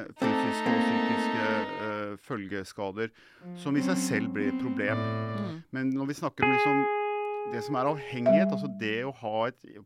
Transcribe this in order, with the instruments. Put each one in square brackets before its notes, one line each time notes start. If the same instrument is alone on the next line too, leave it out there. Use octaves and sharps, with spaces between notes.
[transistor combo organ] A3 [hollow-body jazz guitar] C4 D4 A4 [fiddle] D#4
[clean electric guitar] A#3 [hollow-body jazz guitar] C4
[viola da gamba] F3
F#3 C4 C#4
B3 C4
A2 D5
[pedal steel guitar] G#4
[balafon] G3 E5